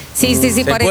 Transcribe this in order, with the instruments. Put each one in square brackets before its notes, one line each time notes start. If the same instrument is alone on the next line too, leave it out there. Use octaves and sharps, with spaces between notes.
[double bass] F2 [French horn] C3